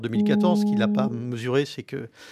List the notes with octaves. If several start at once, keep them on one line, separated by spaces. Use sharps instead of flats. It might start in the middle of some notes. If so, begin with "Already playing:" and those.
G#3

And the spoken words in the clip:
2014. Ce qu'il n'a pas mesuré, c'est que